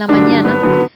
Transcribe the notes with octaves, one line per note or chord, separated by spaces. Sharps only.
G2 D3 F#3 D4
B3
D3 F#3 B3